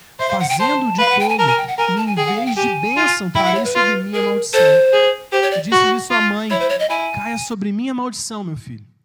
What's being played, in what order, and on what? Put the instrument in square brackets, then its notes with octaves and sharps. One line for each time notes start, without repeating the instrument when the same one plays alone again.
[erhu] C5 [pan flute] E5
[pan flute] F5
F#5
G5
[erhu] C5 [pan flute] A5
[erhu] B4 [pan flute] F5
[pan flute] F#5
G5
G#5
[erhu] A#4 [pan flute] A5
[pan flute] G#5
G5
F#5
[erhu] A#4 [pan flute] G#5
[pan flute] A5
G#5
[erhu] G#4 [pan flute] G5
[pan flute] F#5
F5
G5
[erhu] G4 [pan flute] G#5
[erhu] F4
[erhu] E4 [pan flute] G5
[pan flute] F#5
C#5
B4
[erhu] F4
[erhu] G#4 [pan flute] A#4
[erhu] A4 [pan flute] C5
[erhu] G#4
[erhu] G4 [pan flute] C5
[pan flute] C#5
D5
[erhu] F#4
F4
[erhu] E4 [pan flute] C#5
[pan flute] C5
C#5
D#5
[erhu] E4 [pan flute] G#5